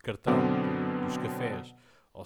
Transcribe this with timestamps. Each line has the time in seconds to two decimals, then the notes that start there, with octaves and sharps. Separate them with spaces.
0.27 B2 D3 F#3 B3 C4 D6